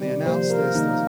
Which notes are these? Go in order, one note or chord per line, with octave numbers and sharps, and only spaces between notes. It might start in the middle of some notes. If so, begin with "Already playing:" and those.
Already playing: C3 D#3 G3
A#2 F3 A#3 C5
A#4
D#3 A#3 D#4